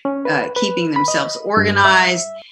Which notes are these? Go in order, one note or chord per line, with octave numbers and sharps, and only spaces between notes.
C#4
B4
B4
B5
D#5
G2
E5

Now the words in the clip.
uh, keeping themselves organized